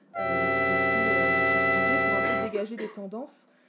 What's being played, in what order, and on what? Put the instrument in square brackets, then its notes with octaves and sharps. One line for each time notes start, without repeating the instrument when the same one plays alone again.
[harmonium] F#2 C3 G5 [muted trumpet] E5